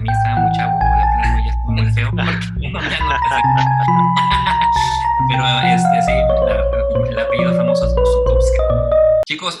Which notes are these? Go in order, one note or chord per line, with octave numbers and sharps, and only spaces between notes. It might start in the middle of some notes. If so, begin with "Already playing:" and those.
Already playing: A#1 A2
G5
E3 F#5
G5
A#1 G#5
A5
A#1
A2
F3
C2
C2 B5
A#5
G#5
C3 A5
G#5
F3 B5
B5
C2
A#5
C2 A5
A#5
C3
G5
F3 F#5
F5
A#1 D#5
C#5
C5
A#1 C#5
C#5
A#2 C5
C#5
C#5
F3 D5
C#5
A#1
B4
A#1 C5
D#5
A#2 D5
D#5